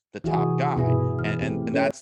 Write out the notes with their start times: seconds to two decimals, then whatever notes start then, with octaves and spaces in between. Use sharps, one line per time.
0.24 E3 E4 F#4 G#4
0.36 C3
0.76 G2 B2 B3 E4 G#4
1.19 E3 F6
1.41 A3 C4 G4
1.73 C#4 A4 C#5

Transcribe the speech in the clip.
the top guy and, and and that's